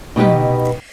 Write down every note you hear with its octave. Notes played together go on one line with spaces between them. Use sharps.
B2 D#4 G4 B4